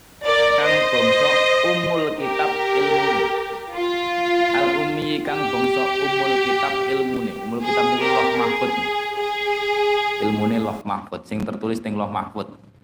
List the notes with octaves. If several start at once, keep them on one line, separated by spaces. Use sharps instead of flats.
A#4 D5
C5 D#5
G4 A#4
F4
G4
G#4
G4 A#4
G#4
G#4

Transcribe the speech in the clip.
kang bangsa umul kitab ilmune. Al ummi kang bangsa umul kitab ilmune. Umul kitab niku loh mahfud ilmune loh mahfud sing tertulis ning loh mahfud.